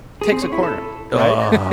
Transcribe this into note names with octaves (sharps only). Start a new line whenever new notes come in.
G#4
C4
C#5
E4
A4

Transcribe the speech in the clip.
takes a corner. Right?